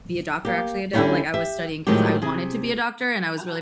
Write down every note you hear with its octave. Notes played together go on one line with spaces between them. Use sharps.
A#3 G4
D3 C#4 E4 F4 G4 C#5
G4 E5
A2 D#3 F3 F#3 G#3 G4
C3 G#4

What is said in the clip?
be a doctor actually adele. Like i was studying because i wanted to be a doctor and i was really